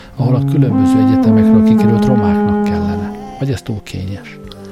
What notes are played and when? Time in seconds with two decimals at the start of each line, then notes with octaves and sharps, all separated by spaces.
0.19 C#3
0.72 C4
1.24 A3
1.77 G#3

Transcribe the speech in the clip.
ahol a különböző egyetemekről kikerült romáknak kellene. Vagy ez túl kényes.